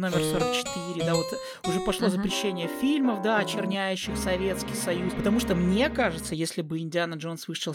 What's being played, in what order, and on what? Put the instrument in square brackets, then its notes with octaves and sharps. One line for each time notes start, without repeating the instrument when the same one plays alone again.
[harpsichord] D#3
B3
C#4
E3
C5
F#4
[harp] C4 E4 G4 C#5
C4 D4 F4 A#4
E4 F4 A4 C#5 G5
E3 D4 F4 F#4 A4 C#5
A3 E4 A4
[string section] C#2 C3 G#3 A#3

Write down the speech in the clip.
номер 44, да, вот уже пошло uh-huh. запрещение фильмов, да, очерняющих Советский Союз, потому что мне кажется, если бы Индиана Джонс вышел